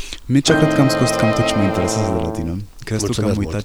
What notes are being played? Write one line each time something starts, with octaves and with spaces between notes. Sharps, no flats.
A2 D#3 C4 D#5 G6